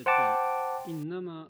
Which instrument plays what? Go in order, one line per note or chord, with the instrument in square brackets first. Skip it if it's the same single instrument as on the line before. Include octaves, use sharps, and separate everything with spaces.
[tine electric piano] C5 F#5 G5 A5 D6